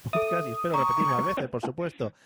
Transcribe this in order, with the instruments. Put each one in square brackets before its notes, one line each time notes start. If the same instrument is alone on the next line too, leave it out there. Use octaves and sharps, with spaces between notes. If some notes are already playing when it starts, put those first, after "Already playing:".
[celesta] A4 E5 [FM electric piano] D#6
[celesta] A#5 [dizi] C#6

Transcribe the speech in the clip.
podcast y espero repetir más veces, por supuesto.